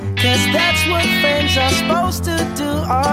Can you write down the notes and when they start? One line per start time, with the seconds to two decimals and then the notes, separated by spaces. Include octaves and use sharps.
0.18 B3
0.60 D#4
1.00 F#4
1.42 F#4
1.62 E4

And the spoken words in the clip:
Oh,